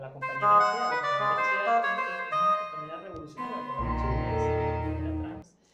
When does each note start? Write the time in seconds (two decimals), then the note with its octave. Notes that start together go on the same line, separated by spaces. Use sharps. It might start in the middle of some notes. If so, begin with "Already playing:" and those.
0.22 C5
0.42 G#3
0.60 F#5
0.91 B4
1.03 D5
1.19 G#3
1.37 C5
1.66 A#3
1.83 C#5
1.97 C5
2.32 D#5
3.38 B3 C6
3.79 B1 A#2 D#3
4.29 E2 A4
4.83 D#4